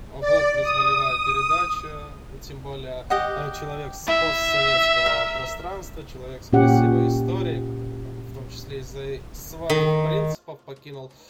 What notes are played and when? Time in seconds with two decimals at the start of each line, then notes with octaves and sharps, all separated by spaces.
0.20 D5
0.63 D#6
3.10 G4 D#5 F#5
4.08 E4 E5
5.06 A#4
6.53 A#2 C#4 G4 F#5
9.70 D#3